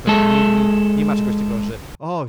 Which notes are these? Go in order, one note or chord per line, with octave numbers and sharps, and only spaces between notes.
G#3 A4